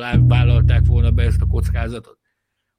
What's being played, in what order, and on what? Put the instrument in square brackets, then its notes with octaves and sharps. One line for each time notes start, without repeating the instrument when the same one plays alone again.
[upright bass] B1 F2